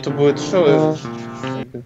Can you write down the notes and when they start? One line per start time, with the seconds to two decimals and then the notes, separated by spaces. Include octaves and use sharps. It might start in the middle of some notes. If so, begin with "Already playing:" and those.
Already playing: C3
0.10 A#2 D3
0.29 C3 D#3
0.38 D3 F3
0.47 D#3 G3
0.57 F3 G#3
0.67 C3 D#3
1.05 A#2
1.43 C3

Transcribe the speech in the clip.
to były trzy, e, jakby